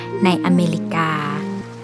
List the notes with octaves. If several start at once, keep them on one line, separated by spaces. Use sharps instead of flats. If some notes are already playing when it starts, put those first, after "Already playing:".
G4
F4
D#4
C4
G#3
G3
G3